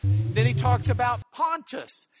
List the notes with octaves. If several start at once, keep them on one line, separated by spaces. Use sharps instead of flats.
G2
G#2
A2
A#2
C3
B2
C3
G2
G#2
G2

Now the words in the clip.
Then he talks about Pontus.